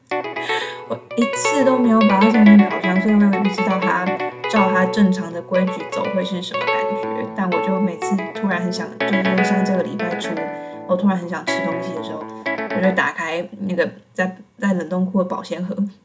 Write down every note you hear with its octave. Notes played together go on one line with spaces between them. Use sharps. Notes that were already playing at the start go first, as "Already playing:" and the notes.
B2 D4 F#4
E4 G#4
B2 E4 G#4
F#4 A4
B2 G#4 B4
B2
B2 D5
C#5
B2 B4
A4 C#5
B2
B2
C#5
A2 B4 D5
A4 C#5
A2 B3 D4
C#4 E4
A2 D4 F#4
E4 G#4
E3 E4 G#4
C#4 E4
E3 E4 G#4
C#4 E4
A2 F#4 A4
G#4 B4
A2 A4 C#5
B4 D5
E3 A4 C#5
B2 D4 F#4
D4 F#4
B2
G#4 B4
B2 A4 C#5
B2
B2
B2
B2 B4 D5
A4 C#5
B2 G#4 B4
A4 C#5
B2 B4 D5
B2
B2 C#5
B4
A4 C#5
B2
A2
E3
A2 A4 C#5
A2
B2 F#4 A4
E4 G#4
B2
A3
B2 A3
B2
B2 A3 C#4
C#4 E4
B2 A3 C#4
G#3 B3
B2
B2
A2 A3
G#3 B3
E3 A3 C#4
B3 D4
E3
A2
B2
B2
B2 C#4 E4
B2
A2
A2
A2 C#4 E4
A3 C#4
A2 A3 C#4
B3 D4